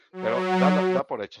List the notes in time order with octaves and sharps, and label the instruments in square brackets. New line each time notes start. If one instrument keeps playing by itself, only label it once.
[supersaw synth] F#3